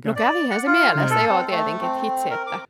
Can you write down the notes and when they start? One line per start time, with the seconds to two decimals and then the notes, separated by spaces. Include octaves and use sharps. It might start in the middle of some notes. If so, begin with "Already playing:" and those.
0.16 D5
0.50 F#5
0.67 F4
0.97 D#4
1.10 A4
1.30 C4
1.51 A3
1.83 C4
2.31 A#4
2.47 D6